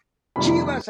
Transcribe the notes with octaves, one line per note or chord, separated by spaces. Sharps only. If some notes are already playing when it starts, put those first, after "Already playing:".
F2 C3 D#3 G3 A#3 B5